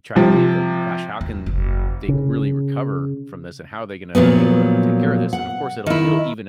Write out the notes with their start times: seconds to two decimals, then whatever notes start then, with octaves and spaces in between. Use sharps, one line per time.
0.16 C3 F3
1.21 E2
1.46 F#1
2.08 C#3
4.15 A#2 F3 F#3 B3
5.33 F#5
5.86 D#3 E4